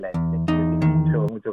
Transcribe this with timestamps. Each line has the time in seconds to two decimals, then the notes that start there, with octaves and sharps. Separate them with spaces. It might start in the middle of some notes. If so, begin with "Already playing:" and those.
0.14 E2
0.48 E2 D#4
0.82 D#3